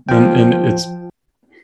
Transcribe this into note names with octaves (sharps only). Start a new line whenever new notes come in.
F3 G5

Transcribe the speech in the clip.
And and it's